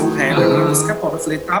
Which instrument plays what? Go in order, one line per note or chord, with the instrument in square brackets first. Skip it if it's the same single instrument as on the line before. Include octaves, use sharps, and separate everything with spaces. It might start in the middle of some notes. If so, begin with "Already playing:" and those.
Already playing: [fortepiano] D#3 F#3 A3 E4
E3 G#3 C4